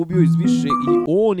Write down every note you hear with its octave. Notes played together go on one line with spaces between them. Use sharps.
E3
B3
D6
F4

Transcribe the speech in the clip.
ubio iz više i on